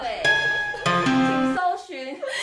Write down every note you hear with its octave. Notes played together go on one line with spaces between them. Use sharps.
G#5
F3
C4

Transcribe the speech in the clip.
对，请搜寻，